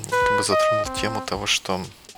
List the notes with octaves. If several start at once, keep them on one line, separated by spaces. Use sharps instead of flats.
B4
D#5
C4